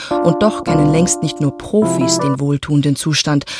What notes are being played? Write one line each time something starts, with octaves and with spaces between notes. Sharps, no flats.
D4 F4
C2 B2 B3 D4 F4
C3 F3 G#3 E4
E4
B4 D5